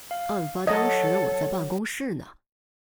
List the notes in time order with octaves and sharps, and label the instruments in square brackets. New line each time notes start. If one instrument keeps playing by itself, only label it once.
[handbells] F5
[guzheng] F#3 [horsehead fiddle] A4 [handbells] C#5 [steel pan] D#5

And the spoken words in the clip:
案发当时我在办公室呢。